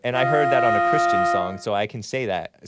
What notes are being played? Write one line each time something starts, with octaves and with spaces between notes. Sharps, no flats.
F4 D#5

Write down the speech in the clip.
And I heard that on a Christian song, so I can say that.